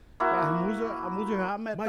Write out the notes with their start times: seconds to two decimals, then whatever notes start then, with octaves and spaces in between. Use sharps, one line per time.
0.20 A#3 E4 F#4